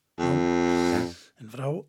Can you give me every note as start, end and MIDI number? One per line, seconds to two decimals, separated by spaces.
0.18 1.06 41